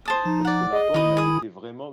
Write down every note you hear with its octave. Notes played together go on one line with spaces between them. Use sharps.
C5 A5 D#6
F3 D#4
D5 F#5
G#4 D#5
D#3 D#4 E4 B5 D#6
G#4 D#6